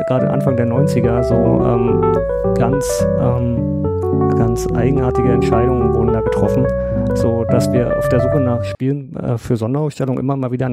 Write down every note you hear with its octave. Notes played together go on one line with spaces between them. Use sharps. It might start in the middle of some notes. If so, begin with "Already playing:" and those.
Already playing: E5
D3 G3 D5
G2 C#5
D3 F#3 B4
C#2 G4
E5
B2 F#3 B3 C#5
E4
G1 F#4
G4
G2 E3 B3 A4
A4
A1 C#5
B4
A2 F#3 G4
G1 B4
D5
F#2 E3 G3 C#5
E2
D3 G3 D4
F#2 A4
F#4
D3 A3 C#4
F#4
A1
G2 E3 B3
D2 G4
G4
D3 F#3 C#4
F#4
D2 F#4
D3 A3 G4
B1 A4
B4
A2 G3
C#5
B1 C#5
A2 G3 B3
B4
F#2 C#5
C#3 G3 D4 E5
G1 D5
D5
C#3 D5
F#2
E5
G2 D5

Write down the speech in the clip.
Gerade Anfang der 90er so ähm, ganz ähm, ganz eigenartige Entscheidungen wurden da getroffen. so dass wir auf der Suche nach Spielen äh, für Sonderausstellungen immer mal wieder an